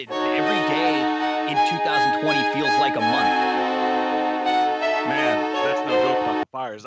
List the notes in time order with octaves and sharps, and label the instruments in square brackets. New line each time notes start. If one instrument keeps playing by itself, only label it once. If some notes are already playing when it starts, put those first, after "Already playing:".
[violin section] D#4 F#4 A4 C#5
D#5
F#5
F#5
D#4 G#4 G#5
G#5
G#5
G#5
C4 D#4 F#4 A4 G#5
D#4 F#4 A4 F#5
E5
D#5
C#5
D#4 F#4 A4 C5